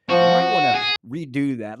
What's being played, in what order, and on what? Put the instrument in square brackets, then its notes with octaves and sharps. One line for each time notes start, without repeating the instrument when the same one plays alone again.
[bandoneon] F3 [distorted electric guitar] F#4
[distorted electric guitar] G#4